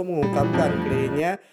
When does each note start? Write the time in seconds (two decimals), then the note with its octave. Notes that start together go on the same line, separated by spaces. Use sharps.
0.22 A#2 G3
0.33 F3
0.39 A#2 E3
0.53 F2 F3 D4
0.75 A3
0.92 A#2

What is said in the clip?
mengungkapkan kliennya